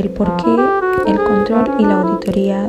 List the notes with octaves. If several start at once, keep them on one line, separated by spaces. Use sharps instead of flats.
F3
E4
G4
F#4
D#4
G#4
A3
C#4
D4
E4